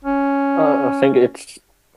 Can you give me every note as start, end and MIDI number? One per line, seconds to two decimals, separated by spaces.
0.05 1.41 61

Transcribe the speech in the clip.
Uh, I think it's